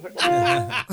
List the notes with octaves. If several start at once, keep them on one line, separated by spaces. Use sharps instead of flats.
F4